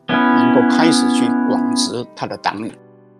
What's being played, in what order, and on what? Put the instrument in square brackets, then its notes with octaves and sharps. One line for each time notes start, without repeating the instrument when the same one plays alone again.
[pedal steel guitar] B3 C#4 E4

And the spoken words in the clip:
能够开始去广植他的党羽。